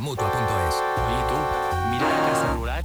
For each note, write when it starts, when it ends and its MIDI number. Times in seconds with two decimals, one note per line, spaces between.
0.18 2.41 66
0.18 1.70 69
0.18 1.70 72
0.18 1.70 74
0.18 2.41 79
2.00 2.53 46
2.00 2.53 51
2.00 2.52 61
2.00 2.52 63
2.00 2.52 89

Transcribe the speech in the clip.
mutua.es. Oye tú, mira la casa rural